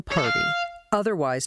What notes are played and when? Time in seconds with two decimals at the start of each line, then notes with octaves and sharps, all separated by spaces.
0.12 C#5
0.18 A4
0.25 F5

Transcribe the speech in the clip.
Party, otherwise